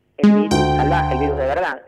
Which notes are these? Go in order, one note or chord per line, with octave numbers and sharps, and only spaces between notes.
G#3
D2 G5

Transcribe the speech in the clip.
el virus salvaje, el virus de verdad.